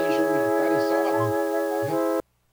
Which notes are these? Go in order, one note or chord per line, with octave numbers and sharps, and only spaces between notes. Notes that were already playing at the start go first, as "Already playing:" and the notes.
Already playing: E4 G#4 C#5
F#5
G#5
A5
C6
G#5
E5
F#5
E4 G#4 C5 G#5